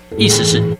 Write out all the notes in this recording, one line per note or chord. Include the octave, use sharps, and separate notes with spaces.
A4
A2 G#4
E3
A2